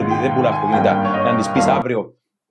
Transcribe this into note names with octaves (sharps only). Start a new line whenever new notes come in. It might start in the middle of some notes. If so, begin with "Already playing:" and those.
Already playing: G#1 G#2 D#3 G#3
G5
G5
G#5
G#1 G2 G3 A#3 G5
C#5
D#5
F2 D#3 G3 A#3 F5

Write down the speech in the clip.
επειδή δεν πουλά αυτοκίνητα, για να της πεις αύριο